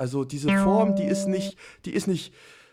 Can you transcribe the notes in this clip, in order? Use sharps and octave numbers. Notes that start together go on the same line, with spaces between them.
G3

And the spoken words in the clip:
Also diese Form, die ist nicht, die ist nicht,